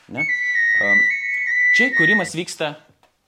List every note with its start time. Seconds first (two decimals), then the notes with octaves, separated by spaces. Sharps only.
0.18 C#7
0.29 B6
0.55 A#6
0.83 B6
1.11 C#7
1.47 A#6
1.51 B6
1.92 A#6